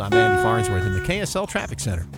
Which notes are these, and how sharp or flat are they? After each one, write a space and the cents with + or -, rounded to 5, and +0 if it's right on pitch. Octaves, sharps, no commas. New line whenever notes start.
F#4 -20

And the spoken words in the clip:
I'm Andy Farnsworth in the KSL Traffic Center.